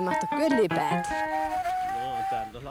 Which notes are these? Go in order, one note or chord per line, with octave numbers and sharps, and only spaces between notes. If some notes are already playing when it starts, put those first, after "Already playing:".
Already playing: A5
D#4
D4
D#4
E3 E4 G#5
F3 F4
D#4
G5
F#5
F5
F#5
G5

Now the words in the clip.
mahto kyllä pääti. No, täällä